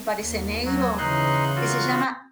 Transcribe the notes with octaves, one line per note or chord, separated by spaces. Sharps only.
D#2
F#3
C#3 E3 D#4 C6 F#6
F4 F#4